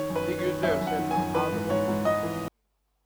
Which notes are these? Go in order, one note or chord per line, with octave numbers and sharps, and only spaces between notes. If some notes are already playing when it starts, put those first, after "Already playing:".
Already playing: D#3 C#5
F#2
B4
D#3
C#5
D#3
F#2 E5
F#2
F#5
D#3
G#5
F#2
E3 B4
G#2
G#2 C#5
G#2
G#2 D#5
E3